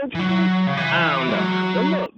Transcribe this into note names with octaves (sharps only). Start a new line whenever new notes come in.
E3
F#3
C#3
E3
G#3
F#3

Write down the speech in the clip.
don't you think? I don't know. But look,